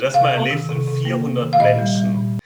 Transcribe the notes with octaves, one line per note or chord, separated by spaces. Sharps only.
C3 F5
C3
D#3
C3
C3
A#3
C3
D#3
F5
A#2 D#5
G3
G3
A#2